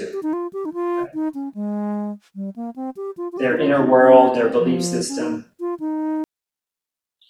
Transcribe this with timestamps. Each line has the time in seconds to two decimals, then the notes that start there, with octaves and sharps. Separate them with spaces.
0.13 G4
0.23 D#4
0.33 F4
0.53 G4
0.65 D#4
0.74 F4
1.14 D#4
1.34 C#4
1.55 G#3
2.36 G3
2.56 A#3
2.76 C4
2.97 G4
3.17 F4
3.32 F4
3.37 G4
3.51 D#4
3.58 F4
3.78 D#4
3.98 C#4
4.38 C4
4.58 F3
5.09 C#4
5.20 D#4
5.60 F4
5.80 D#4